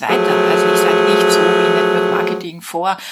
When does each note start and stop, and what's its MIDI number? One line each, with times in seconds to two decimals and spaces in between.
0.08 2.38 53
0.08 2.38 54
0.08 2.38 57
0.08 2.38 68